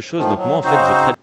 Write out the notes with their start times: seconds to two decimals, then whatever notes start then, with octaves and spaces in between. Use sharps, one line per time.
0.17 A2 D#3 F3
0.37 F#3
0.64 C#3 C4 D#4 F#4 C5